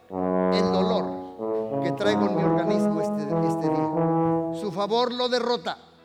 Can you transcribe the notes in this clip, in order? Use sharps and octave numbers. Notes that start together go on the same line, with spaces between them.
F#2
A2
C#3
G#2
E3
G#3
G#3
E3
D#3
E3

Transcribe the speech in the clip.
el dolor que traigo en mi organismo este, este día. Su favor lo derrota.